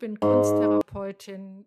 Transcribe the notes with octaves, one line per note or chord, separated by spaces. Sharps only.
G#2